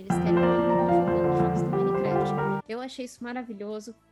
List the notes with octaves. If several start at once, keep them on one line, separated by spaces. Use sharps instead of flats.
F2 G5
F3 D5
C5
A#3 D5
F3
A#5
F2 G5
F3 F5
D5
F2 C5
D3
F2
F2
G3 G4
G3 C5
D3
F4
G4
G3
G3 A#4